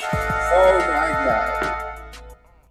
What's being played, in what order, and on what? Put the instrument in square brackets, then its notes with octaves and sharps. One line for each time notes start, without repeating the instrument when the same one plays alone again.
[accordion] A4 D#5 F5 F#5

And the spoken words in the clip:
Oh my god.